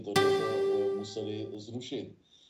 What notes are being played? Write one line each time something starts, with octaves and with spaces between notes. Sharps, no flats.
G4